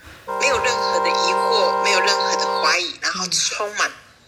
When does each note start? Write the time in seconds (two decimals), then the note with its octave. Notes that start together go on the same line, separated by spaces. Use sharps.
0.27 G3 A#4 C5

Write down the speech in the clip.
没有任何的疑惑，没有任何的怀疑，然后充满，